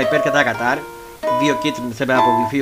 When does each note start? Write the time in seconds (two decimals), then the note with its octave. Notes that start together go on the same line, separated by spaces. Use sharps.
0.02 C#5 D#5 E5
0.54 F4 A#4
1.23 D#4 B4
2.15 E4 F4 A5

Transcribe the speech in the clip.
υπέρ και τα κατάρ. Δύο κίτρινε έπρεπε να αποβληθεί